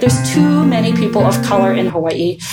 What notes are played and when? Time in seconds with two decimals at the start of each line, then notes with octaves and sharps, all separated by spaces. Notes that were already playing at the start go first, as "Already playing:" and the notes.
0.06 C3
0.34 F3
0.62 A#3
0.91 A#3
1.20 C3
1.48 A#3